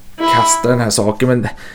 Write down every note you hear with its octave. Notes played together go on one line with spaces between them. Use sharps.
E4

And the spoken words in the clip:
kastar den här saken, men